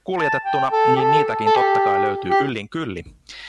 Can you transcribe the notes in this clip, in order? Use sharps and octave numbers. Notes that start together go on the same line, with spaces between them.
A5
G5
A4
G4
A4
A4
G4
G4